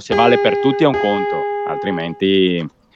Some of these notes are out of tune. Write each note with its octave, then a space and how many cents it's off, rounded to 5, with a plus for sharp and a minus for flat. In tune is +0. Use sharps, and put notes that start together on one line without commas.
G#4 -45
G#4 -25